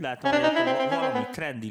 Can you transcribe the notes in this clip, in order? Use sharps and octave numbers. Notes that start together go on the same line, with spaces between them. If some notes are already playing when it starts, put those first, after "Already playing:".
C#4
D4
D#4
E4
C4
C4
C#4
C4
B3